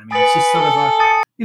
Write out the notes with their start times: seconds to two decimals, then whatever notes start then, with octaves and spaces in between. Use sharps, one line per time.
0.11 B4 G#5 D#6 A6 C#7 F#7
0.55 A4
1.00 A5 D#6 A6 C#7